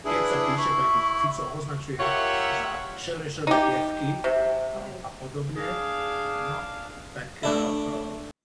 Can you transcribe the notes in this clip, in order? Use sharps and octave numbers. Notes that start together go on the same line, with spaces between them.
D4 E4 G#4 B4
E4 C#6
F4 G4 A#4 C#5 E5 F#5
D#4 G4
C3
D4 G#4 F5
A3 D4 E4